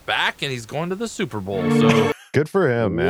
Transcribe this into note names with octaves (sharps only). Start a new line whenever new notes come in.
D3 A#3 A4 C#6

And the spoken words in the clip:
back and he's going to the Super Bowl. So Good for him, man.